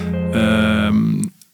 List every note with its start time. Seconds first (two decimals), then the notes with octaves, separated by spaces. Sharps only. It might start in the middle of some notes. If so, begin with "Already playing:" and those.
Already playing: F2 F3 G#3
0.14 C5